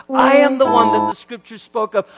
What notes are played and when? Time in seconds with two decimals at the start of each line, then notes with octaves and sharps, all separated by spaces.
0.10 C4
0.65 G#2 E4 A5